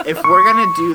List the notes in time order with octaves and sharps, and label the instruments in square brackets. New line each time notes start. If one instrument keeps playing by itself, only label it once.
[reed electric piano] C#6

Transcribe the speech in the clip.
If we're gonna do